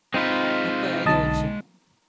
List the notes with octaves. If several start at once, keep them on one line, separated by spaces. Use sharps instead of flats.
G#3 C4 D#4 F4 B4
B1 B2 D3 D#4 D#5 A5